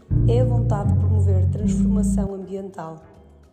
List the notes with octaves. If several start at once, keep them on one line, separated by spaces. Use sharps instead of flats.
A#1 A2 D3 F3
F#2 C#3 G#3
A1 G3